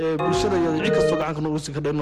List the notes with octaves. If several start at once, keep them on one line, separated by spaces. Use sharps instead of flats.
G1 C3 F#4 C5 F5 G#5 C6 C#6
D#3 G3 A4 D#5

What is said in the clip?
bulshada cid kastoo gacanka nooga soo